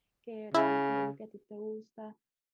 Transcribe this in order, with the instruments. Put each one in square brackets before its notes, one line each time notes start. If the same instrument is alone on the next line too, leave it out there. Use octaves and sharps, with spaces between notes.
[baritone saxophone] C#3 [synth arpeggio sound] E4